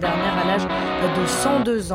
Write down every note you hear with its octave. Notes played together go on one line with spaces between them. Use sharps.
F#2 F#3 D#4
E4
E4
F#2 F#3 E4
E4
D#4
C4
B3
B2 F#3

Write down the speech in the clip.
dernière à l'âge de 102